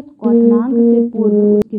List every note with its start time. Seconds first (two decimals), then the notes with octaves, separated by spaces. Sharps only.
0.24 A#3
0.71 A#3
1.17 G#3